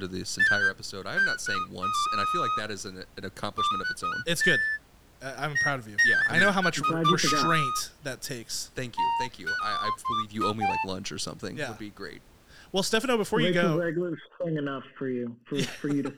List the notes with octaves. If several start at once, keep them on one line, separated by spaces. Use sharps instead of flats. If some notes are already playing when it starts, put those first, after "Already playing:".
A6
G6
F#6
G6
G6
F#6
F#6
D#6
D#6
D6
D#6
D6
D#6
F#6
D#6
F#6
A6
A#6
A#6
A6
G6
A6
A6
G6
F#6
D#6
D6
D#6
A#5
F#6
D#6
D6
C6
C6
D6
D#6
G5
A5